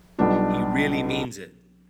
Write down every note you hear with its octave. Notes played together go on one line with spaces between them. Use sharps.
B1 B2 G3 D4 F4